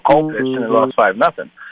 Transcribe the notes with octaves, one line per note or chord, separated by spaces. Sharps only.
D#3
C3
C3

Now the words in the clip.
Cole pitched, and they lost five nothing.